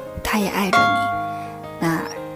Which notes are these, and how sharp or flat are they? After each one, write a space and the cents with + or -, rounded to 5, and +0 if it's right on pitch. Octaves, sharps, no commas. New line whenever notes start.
F5 +0 C#6 +0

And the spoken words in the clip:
他也爱着你，那